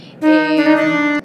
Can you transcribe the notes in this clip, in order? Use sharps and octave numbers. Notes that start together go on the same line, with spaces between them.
D#4
D4
D#4
D4